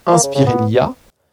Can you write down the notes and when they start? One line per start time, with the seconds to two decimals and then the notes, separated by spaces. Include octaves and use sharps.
0.12 A#3
0.23 C#3
0.35 C#3
0.46 B3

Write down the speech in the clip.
inspiré l'IA,